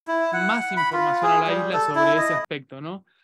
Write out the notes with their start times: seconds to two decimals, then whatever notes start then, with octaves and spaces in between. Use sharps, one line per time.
0.08 E4
0.33 F#5
0.53 F#5
0.77 B5
0.93 F4
1.23 G#4
1.47 G3
1.73 A4
1.95 E4
2.18 D#5